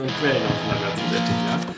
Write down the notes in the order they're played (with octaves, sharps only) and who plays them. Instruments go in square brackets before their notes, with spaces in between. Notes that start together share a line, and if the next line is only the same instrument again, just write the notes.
[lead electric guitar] E3 G#3
F3 A#3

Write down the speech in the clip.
und Quellen auseinanderzusetzen. Ja?